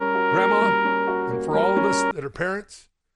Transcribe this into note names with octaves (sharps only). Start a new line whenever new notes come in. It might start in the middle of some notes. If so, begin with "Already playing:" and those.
Already playing: G3 C#4 A#4
F#4
A#3
G3
C#4
F#4
A#3
G3 A#4
C#4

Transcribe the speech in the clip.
Grandma, and for all of us that are parents,